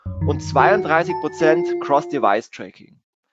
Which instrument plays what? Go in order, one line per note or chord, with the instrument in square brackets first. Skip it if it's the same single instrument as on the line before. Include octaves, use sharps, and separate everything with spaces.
[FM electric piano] F#2
D#3
F#4
A5
F4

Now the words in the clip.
und 32 Prozent Cross-Device-Tracking.